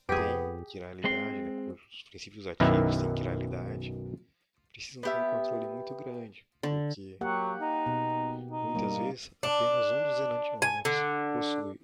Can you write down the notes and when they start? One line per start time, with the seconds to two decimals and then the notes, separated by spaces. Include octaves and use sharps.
0.09 F2 B3 G4 G#4
1.04 G#3 C4 C6
2.60 B1 F#2 B2 D#3 E4
5.03 B3 G4 E5
6.63 D3
7.21 F#3 A#3 G4 F#5
7.61 D#4
7.86 B2
8.49 D#4
8.75 G3 A#3
9.43 D4
10.62 G#5
10.85 D3